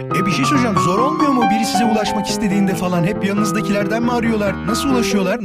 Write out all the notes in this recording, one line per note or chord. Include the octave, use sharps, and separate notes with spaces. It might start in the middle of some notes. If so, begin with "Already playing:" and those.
Already playing: C3
E3 D#6
C#3
D6
F#2
F#3 C#6
D#3 C6
D4 C#6
C#4 G5
C#4
F#5
G#3
C4 A5
G#3
E3
A2
F3
A2
E3 D#6
G3
E3
D#2
D#2
D#2
E4 D#6
G3
B3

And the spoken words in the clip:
E bir şey soracağım zor olmuyor mu biri size ulaşmak istediğinde falan hep yanınızdakilerden mi arıyorlar? Nasıl ulaşıyorlar?